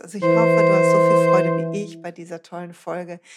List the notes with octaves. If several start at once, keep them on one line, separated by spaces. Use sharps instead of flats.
E3 C5